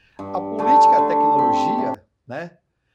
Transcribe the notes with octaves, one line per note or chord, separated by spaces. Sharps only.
G2
D3 A3 D4
D3
C4 G4
C3